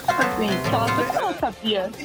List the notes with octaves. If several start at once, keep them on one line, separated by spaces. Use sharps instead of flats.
F4 F#4 C5
F#3 B3 A4 B4 C5
C3 F#4 B4 C6
A2 F3 G3
B3 F4 C5 F#5